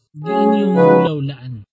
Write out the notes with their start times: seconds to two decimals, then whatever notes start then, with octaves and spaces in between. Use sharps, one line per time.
0.25 F#3 C#4 G#4
0.74 C#3 G#3 D#4 F#4 B4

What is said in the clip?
giinyong gulawlaan.